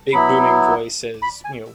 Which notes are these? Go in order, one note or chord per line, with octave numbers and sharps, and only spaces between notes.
F#3 B3 E4 B5
B5
G#5